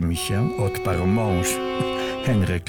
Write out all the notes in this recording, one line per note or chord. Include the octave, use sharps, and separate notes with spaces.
F#4
C4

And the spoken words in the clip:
mi się, odparł mąż Henryk